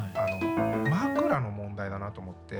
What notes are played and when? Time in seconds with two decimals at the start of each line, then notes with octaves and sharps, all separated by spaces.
0.15 E5
0.27 D#7
0.41 E4
0.57 A1
0.73 A2
0.85 A#6
1.01 C#4
1.15 D4